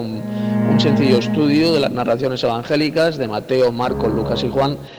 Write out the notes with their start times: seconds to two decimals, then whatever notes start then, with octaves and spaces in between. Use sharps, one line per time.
0.15 A#2 G#3
3.85 C#2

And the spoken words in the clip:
un sencillo estudio de las narraciones evangélicas de Mateo, Marcos, Lucas y Juan,